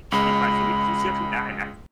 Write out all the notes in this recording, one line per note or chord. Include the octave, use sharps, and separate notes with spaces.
C#2 G#3 B5